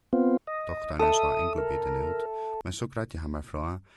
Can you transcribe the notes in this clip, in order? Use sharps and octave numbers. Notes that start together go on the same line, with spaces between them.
B3 C4 F4
D#5
A4 E5 D#6
A#4